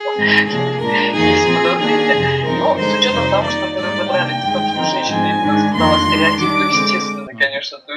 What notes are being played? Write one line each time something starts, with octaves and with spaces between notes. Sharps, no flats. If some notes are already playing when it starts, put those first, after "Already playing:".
Already playing: G#4
G#2 D#3 G#3 C4
C3 F3 A#3 D4 G#4
A#2 G#3 D4 A#4
F2 D#3 A#3 D#4 G#4
A#2 F3 C4
D#3 A#3 D4 G#4
F2 C3 F3
G2 F3 C4 D#4 A#4
D3 G#3 D#4 C5
F2 C3 G3 C4 D#4
D#3 A#3 D#4 D5
G#2 G3 A#3 D#4 D5
C3 D#3 A#3 D4 G5
G2 D#3 G#3
D3 F3 C4 D#4
G#2 F3 C4 D#4 G#5
G#2 D#3 G#3 D4
F2 D#3 A#3 D4 C6
D#3 G#3 D4
D#3 G3 D4 D6
D3 G#3 C4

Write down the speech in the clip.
Есть подозрение. Но с учетом того, что мы разобрались в том, что женщина именно создала стереотип, то, естественно, конечно,